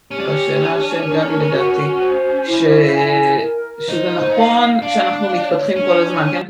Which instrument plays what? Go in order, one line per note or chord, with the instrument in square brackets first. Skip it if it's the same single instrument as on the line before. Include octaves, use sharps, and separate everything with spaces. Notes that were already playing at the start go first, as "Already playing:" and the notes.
[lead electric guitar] C#4 [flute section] G4
[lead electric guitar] D4
C#4
[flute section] D4
A#4
F#4
C5
E4
G#5
A#4
[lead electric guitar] D#4 [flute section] C5
[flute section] F5
[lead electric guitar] D4 [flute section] F5
[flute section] C#5
[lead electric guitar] C#4 [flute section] D4
[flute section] D4